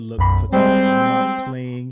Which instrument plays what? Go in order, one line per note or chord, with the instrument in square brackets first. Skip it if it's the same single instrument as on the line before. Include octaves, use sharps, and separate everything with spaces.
[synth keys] B1 F#2 B5
[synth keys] G3 G#3 [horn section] C4